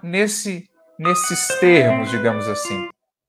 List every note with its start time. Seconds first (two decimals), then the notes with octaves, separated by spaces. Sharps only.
1.05 D#6
1.24 F#5
1.50 C5
1.64 B3
1.77 E5
1.90 C4
2.07 B4
2.31 D5
2.65 F4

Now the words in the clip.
nesse, nesses termos, digamos assim.